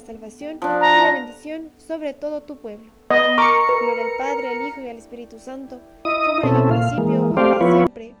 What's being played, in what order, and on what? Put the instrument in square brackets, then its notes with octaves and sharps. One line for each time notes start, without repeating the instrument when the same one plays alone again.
[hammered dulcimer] F3 D4
[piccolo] A#5
[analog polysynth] B3 [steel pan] D#5
[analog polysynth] A#4 A#5 C#7 [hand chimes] C#6 [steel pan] D6
[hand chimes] B4
[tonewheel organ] E4 D#5 D#6
B2 C4 C#4 E4 A4
A#2 F5
E3 G#3 A#3
A3 C4 G4 C5 D5 F5
F3 B3 E4 F4 B4 C#5